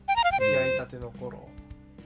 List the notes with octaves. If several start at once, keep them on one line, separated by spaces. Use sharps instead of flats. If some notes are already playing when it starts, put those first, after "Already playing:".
G5
A#5
F5
G5
C5